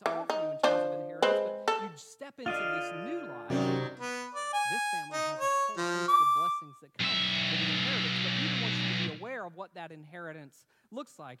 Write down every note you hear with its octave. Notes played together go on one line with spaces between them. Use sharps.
E3
D#4
F3 D4 C5
G#3 C4 B4
A4
D3 F4 D#5 F5
F#2 C3 D#3 F#3 G3
B3
D5
G#5
D#4
C#5
F3
D6
B1 E5